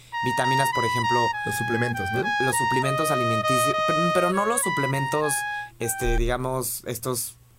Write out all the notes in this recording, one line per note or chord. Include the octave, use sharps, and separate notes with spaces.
A#5
A#5
B5
A#5
G#5
G5
G#5
A#5
D#5
D#5
D#5
C#5
B5
A#5
G#5
G5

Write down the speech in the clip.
vitaminas, por ejemplo, Los suplementos, ¿no? los suplementos alimenticios, pero, pero no los suplementos, este, digamos, estos